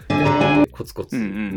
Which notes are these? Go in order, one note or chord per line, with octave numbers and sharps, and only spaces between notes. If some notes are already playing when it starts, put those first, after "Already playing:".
D3 G#5
D3 A#5
D4 G#5